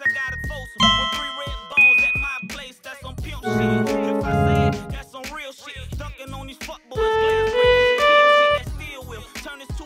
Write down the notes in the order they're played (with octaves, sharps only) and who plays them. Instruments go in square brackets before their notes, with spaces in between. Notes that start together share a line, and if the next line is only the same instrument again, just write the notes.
[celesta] A#6
[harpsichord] E5 C6
[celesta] D#7
[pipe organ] A#2 G#3 A3 F#4 F#5
G#3 C#4 A4
E2 G2 C#3 G#3 G#4 F5
[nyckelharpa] A4
B4
D5